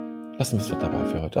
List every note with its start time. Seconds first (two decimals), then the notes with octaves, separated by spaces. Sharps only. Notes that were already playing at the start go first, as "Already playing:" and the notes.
Already playing: A#3 D#4
0.58 A#3 D#4
0.69 C#4 F#4
0.80 A#3 D#4
0.91 G#3 C#4
1.00 A#3 D#4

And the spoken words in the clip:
lassen wir es dabei für heute.